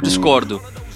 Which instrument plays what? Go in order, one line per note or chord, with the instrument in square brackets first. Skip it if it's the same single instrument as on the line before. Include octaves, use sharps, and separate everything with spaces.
[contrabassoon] F#2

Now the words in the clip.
discordo.